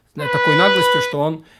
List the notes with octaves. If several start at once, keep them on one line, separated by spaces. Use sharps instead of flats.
B4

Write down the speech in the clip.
такой наглостью, что он